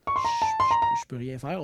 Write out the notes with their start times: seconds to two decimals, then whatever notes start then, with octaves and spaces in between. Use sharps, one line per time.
0.07 C#6
0.16 C6
0.25 A#5
0.42 A5
0.60 C6
0.71 A#5
0.82 A#5